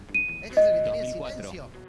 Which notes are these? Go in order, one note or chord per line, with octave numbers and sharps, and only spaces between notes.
D#7
D#5